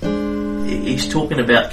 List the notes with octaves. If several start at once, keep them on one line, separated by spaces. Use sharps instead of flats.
G#3 D4 C5